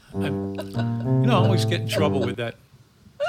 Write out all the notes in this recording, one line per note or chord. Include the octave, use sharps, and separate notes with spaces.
G2
A#2
C3
A2
G2